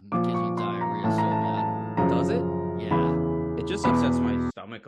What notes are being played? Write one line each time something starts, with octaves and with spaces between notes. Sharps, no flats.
A#2 F3 D6
C#6
C6
A#5
A2 E3 A5
A#5
A5
A#5
A5
F#2 C#3 F3 A#5
E2 C#3 E3 B5
E2 B2 B5